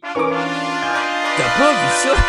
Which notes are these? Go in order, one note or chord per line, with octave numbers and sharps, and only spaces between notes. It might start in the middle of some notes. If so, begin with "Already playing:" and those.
E3 C#4 A#4 C#6 D6
D#5 F5 G#5 D#6 G6